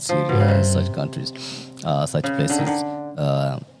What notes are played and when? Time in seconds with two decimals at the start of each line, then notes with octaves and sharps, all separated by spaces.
0.09 F3
0.29 B2
0.40 C#3
0.48 C3
2.24 C#3
2.50 D3
2.58 D#3
2.66 D3